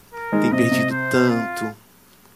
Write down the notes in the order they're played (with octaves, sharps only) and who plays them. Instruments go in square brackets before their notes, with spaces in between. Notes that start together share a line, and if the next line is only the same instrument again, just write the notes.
[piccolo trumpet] A#4
[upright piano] D#3 G#3
[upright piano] C3 [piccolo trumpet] D#5
[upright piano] C3
[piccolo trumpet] C5
F4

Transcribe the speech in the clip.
tem perdido tanto